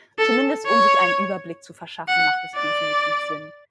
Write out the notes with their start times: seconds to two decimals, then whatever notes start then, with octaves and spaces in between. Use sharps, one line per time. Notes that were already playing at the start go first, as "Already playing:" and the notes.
0.19 A4
0.66 C#5
2.08 F#5
2.55 D5